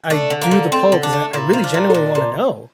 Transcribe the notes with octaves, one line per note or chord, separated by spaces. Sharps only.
A3 D4
D3
A#3
D3
A3 C4
D3
D4
A3
A#2 E4
F3
D4
A#2
A#2
A#2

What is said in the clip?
I do the poll because I, I really genuinely want to know.